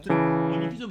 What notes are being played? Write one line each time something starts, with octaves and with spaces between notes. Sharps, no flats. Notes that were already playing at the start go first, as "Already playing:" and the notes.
C#3 E3 A5 D7